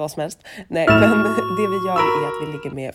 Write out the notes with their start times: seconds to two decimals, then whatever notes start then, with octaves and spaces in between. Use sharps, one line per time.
0.87 A2 E4 F#4 C#6 F6 A6 E7
1.96 A#4 B5 E6